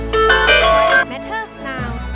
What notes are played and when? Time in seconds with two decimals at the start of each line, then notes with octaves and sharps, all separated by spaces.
0.13 A4
0.29 F#4 C5 A5 F#6
0.47 B4 C5 D5 D#5
0.61 E5 F5 C#6
0.87 F4 C#5 G6